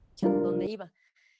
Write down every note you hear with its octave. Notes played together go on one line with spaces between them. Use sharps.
G3 D4 F4 A#4